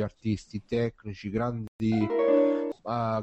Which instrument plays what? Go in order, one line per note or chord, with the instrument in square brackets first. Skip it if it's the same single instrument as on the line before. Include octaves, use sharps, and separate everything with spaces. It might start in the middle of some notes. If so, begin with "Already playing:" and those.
[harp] F5
E4
A#4
C#5
D4